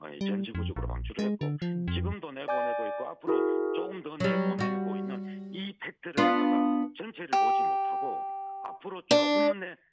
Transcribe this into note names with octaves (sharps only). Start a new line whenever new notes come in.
G3
F2
A#1
G#3
D3
F3
F2
D5 G#5 D6 G6
E4 F#4 G#4 A#4
F#3 G3
G3 F#4
B3 D4 F4
G4
D4